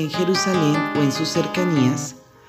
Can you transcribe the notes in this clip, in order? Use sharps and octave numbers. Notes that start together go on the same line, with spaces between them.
G#3
G4
G#3
D4
G#3
G#4
G#3
D4
D3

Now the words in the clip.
en Jerusalén o en sus cercanías,